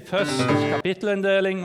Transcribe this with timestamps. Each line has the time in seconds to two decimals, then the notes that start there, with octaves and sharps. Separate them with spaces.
0.18 D3
0.28 C3
0.39 B2
0.48 A2 D3 A3 D4 G4